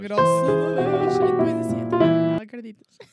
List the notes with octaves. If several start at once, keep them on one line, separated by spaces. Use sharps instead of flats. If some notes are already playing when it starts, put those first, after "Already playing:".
E3 C5
E3 G#4
B2 F#4
G4
F#4
G4
B2 F#4
G4
F#4
A#2 E4
A#2
F4
E3 E4